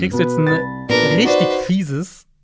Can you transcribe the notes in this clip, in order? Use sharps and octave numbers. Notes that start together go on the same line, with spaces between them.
B2 B4
C2 B5 A6
A#1 B3 D4 A#4 B4 D5
D#4 F#4 B4 C5 D5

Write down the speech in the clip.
kriegst du jetzt ein richtig fieses,